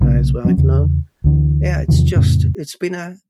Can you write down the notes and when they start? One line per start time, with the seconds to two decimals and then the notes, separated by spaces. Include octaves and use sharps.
0.01 B1 C#3 A#3
0.45 F3 F#3 A3 C#4
0.57 E2 C#3
1.24 D2 D3 E3
1.88 E2 C3 D#3 F3
2.16 F2 A2 C#3